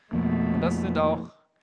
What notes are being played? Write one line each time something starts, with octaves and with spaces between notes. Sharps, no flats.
F2 B2 F3 A3 A#3